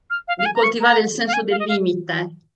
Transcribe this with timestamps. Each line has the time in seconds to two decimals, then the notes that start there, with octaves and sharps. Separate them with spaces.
0.10 F6
0.28 F5
0.38 F5
0.45 G#5
0.55 A#5
0.63 C#6
0.81 A#5
1.28 F5
1.33 G#5
1.51 F5
1.59 D#5
1.68 F5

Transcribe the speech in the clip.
di coltivare il senso del limite